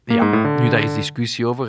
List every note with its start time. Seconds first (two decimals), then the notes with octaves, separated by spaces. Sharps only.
0.10 A#3
0.22 G#2
0.33 A2
0.45 D3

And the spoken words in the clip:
Ja, nu, daar is discussie over.